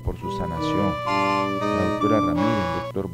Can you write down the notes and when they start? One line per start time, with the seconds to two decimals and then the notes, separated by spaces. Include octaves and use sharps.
0.22 G3 B4
0.58 D#3 D5
1.07 G2 F4 A5 C6
1.61 G#2 D#4 D#5
2.00 D4 D6
2.37 E3 C#5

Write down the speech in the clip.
por su sanación. La doctora Ramírez, el doctor